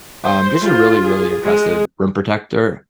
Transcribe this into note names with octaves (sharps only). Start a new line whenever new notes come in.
C5
F4
G#4
G#3